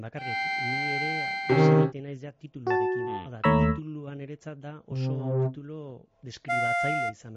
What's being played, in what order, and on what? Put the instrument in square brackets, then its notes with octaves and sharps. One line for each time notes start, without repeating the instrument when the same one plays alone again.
[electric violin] G5 C7
[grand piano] C3 C#4 [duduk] D#3
[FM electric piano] F#4 A5
D#2 A3 C#5 A#5 B5 E6
[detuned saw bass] C3
[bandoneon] F5